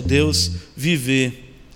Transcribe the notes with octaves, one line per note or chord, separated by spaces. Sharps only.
F2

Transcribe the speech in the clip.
Deus, viver